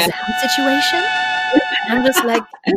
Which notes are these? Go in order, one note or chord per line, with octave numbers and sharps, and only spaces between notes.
F#5 A5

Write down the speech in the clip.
exam situation i'm just like